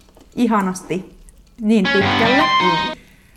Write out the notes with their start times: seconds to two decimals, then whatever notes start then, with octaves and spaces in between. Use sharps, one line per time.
1.85 C#4
2.01 G2 B3
2.25 G3
2.41 C6
2.61 D#4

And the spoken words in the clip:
ihanasti niin pitkälle mm.